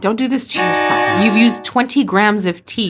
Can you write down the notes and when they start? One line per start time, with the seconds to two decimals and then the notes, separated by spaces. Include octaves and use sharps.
0.55 D#4 F#4 D5 G#5 A5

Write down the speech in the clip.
Don't do this to yourself. You've used 20 grams of tea.